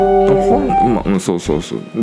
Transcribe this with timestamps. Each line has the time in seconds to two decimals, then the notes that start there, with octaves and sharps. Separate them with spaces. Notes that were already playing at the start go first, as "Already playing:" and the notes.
Already playing: G3 F#5
0.69 G5